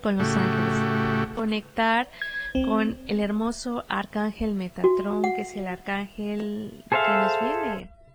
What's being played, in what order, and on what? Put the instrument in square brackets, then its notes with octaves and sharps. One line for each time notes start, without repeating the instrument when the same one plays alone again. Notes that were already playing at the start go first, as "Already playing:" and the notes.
[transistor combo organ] A2 C#3 A3 F#4 G4
[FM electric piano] G#6
C4
[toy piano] F#4
F#5
[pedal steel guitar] G#4 A4 C5 E5 F5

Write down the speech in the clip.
con los ángeles, conectar con el hermoso arcángel Metatrón, que es el arcángel que nos viene